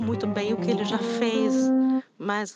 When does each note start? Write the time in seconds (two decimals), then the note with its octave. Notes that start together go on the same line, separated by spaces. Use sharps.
0.02 G#2
0.14 G3
0.24 G#3
0.36 G3
0.47 G3
0.58 F3
0.68 G3
0.80 G#3
0.91 A#3
1.35 C4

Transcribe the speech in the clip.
muito bem o que ele já fez, mas